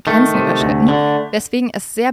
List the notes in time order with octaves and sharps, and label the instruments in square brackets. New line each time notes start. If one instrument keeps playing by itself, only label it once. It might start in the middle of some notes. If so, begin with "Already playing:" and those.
[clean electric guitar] D#3 A3
C3
D2
D3